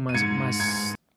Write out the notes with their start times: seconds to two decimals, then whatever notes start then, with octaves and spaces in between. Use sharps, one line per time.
0.09 D#7
0.14 G#2 G#6 C#7
0.37 G#2
0.59 G#2 G#6 C#7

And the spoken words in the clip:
más, más